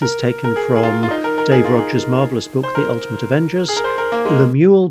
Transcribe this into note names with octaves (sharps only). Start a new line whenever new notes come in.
A#4
A#4
G#4
G#4
F4
F4
D#4
A#4
A#4
G#4
F4
G#4
C5
A#4
G#4
A#4
C5
A#4
A#3
G#3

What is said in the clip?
is taken from Dave Rogers' marvellous book, The Ultimate Avengers. Lemuel